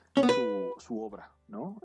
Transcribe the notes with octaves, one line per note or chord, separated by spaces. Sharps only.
C#4
B3
B4